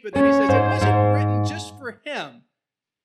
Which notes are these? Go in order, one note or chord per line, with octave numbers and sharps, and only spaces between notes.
C#4 C#5
G#2 C5
G#2